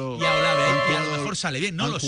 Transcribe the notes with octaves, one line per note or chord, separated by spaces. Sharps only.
C#5 D5 E5 C6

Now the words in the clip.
y a Olave, y a lo mejor sale bien, no han lo sé.